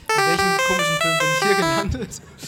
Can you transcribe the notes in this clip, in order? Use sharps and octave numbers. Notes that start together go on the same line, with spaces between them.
A4
G4
G4
C5
D5
E5
C5
G4
E4